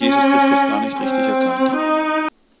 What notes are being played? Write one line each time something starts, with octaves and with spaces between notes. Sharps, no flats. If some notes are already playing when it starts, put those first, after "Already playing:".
Already playing: C#4
C4
D#4